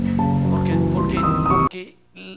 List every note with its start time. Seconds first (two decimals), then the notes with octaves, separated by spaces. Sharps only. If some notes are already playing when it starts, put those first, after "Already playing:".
Already playing: F#1
0.19 C#3 A5
0.45 F#2
0.71 E3
0.97 C2 C6
1.17 E6
1.23 D#3 D#6
1.46 D#6
1.50 C3 C#6